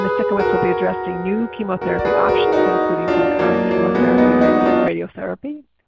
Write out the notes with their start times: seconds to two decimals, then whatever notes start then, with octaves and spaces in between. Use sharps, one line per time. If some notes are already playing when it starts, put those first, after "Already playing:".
Already playing: G#4 B4
0.39 F#4 A#4
1.81 F#4 A#4
1.99 D5
2.05 G#4 B4
2.29 F#4 A#4
2.52 D#4 F#4
3.08 D4 F4
3.39 F#3 A#3
3.71 F#3 A#3
3.95 G#3 B3
4.18 B3 D#4
4.41 D#4 F#4
4.60 D#4
4.65 D4 F4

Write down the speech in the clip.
Misiukiewicz will be addressing new chemotherapy options, including concurrent chemotherapy and radi- radiotherapy,